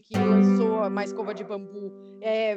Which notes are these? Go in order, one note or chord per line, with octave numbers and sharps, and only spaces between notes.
G3 B3 F#4